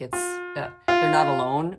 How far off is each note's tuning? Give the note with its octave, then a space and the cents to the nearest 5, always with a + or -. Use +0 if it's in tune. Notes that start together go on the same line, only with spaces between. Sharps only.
F4 +30
F4 +0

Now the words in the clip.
it's uh, they're not alone.